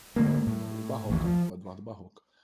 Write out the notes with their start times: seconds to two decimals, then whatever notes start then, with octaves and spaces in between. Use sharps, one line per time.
0.16 D3 A3 A#3
0.47 A2
1.10 A1 D#2
1.24 F3